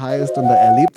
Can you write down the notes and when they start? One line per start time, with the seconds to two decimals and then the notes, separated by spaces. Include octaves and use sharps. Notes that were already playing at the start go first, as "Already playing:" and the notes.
0.09 D#5
0.18 F#4
0.26 C5
0.35 F5
0.43 F#5